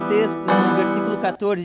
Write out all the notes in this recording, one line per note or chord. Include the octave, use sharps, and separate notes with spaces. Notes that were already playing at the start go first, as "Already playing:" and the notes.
Already playing: E3 G3 B3
E3 G3 B3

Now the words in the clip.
texto no versículo 14,